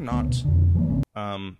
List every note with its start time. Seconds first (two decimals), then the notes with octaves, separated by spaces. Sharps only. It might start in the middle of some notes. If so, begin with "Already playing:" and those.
0.12 D2 B3
0.29 B2
0.44 F2 D3
0.75 E3 F3 A#3
0.89 G#1 G#2 C#3 C4